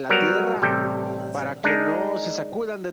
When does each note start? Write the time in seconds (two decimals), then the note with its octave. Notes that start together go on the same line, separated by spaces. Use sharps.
0.10 F#3 G3 B3 F#4 A#4
0.62 A1 C3 G3 A4 G5
1.64 G#3 D4 D#4 A#4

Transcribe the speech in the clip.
la tierra para que no se sacudan de